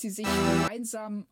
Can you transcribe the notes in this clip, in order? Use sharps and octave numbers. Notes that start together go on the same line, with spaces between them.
E2 E3 G3 E6